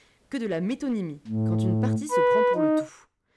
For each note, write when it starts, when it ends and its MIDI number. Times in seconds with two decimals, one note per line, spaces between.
1.28 1.95 45
2.11 2.53 71
2.55 2.78 63